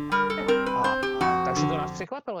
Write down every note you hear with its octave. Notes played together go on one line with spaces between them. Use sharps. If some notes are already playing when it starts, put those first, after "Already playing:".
Already playing: D3
G3 A#4
A4
C4 A#4
B4
C4 C5
G4
F2 F#4
D3